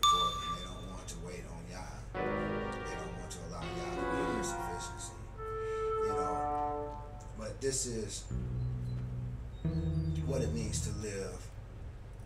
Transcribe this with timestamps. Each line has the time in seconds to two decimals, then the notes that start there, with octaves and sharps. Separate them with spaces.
0.03 D6
2.15 G#1 F#3 G4 A#4 B4 D5
3.63 F3 F#4
3.95 C#4 B4
4.44 F4 F#4 G5 A#5
5.37 A4
6.09 D3
8.31 B1
9.65 E2 D#3 E3
10.45 D#2
10.65 E1